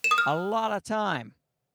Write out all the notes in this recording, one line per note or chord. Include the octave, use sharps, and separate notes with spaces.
E7
D#6
F6